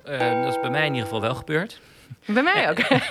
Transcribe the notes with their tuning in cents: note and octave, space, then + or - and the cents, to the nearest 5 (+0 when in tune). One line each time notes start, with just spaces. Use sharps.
E4 +0 B4 +0 G5 +0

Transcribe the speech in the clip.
Uh, dat is bij mij in ieder geval wel gebeurd. Bij mij ook.